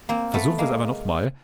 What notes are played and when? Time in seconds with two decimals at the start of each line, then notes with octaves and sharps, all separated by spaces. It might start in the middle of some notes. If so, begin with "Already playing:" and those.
0.09 A#3 C4
0.34 A3 B3
0.58 G#3 A#3